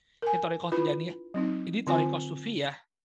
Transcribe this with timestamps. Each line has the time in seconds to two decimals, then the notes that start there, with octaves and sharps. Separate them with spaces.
0.22 A#4 G#5
0.72 D4 E4 F4 B4 B5
1.34 F#3 C4 D#4
1.87 D3 C4 F4 C5 G#5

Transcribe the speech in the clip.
Ini Torekoh Tijaniyah ini Torekoh ya